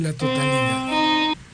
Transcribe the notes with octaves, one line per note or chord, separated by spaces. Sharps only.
C4
D#4